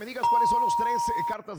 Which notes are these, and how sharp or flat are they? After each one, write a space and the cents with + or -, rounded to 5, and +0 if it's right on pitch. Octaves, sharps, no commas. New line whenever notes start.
A#5 +20